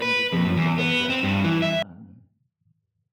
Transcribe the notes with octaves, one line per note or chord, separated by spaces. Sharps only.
B4
F2
F#2
E2
B3
C4
G2
E3
E5